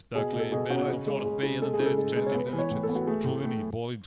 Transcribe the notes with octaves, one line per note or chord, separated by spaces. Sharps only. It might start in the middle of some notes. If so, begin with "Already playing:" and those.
B2 G#4
B2
A4
B2 G#4
C#4 F#4
C#3
G#3
G#3
C#3
G#3 A4
G#4
C#3
A4
G#3
G#3
C#5
B3 B4
B4
E3
C#5
A2
A4
B3
F#4
A3 G#4
A2
A3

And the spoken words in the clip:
dakle, Benetton to. Ford B194, 194. čuveni bolid